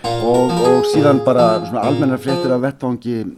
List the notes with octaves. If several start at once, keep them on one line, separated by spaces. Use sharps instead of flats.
A#2 F4
A#4
F3
A#4
G#4
A#2
F3
A#2
F3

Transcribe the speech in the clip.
Og, og síðan bara svona almennar fréttir af vettvangi